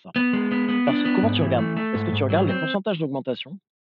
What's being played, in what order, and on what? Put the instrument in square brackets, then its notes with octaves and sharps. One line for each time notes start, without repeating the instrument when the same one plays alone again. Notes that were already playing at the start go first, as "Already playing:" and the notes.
[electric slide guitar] B3
G#3
B3
B3
D4
B3
G#2
E3
A3
A3
G#2
G#2
F#3
C4